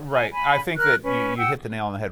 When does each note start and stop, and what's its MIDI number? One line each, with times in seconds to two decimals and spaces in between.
0.12 0.26 80
0.31 0.59 80
0.31 0.59 83
0.76 0.94 70
0.76 0.94 89
0.76 0.94 90
1.03 1.34 61
1.03 1.34 71
1.36 1.50 78
1.36 1.50 79
1.36 1.50 88